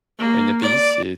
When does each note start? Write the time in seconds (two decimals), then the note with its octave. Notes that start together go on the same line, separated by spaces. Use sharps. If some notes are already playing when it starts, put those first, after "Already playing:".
0.18 A#3
0.61 D5